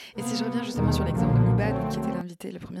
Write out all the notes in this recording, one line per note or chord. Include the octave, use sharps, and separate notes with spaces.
C3 A#3 B3
D#2 B2 D#3 G3 G#3
B1 A#2 D3 F3 F#3 A#3
F#3 A3 C4